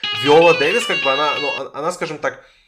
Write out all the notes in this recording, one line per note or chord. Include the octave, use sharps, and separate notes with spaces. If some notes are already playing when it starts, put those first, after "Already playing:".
G#4
G#4
G4
C5
B4
C5
C#5
D5
C#5
C#5
C#5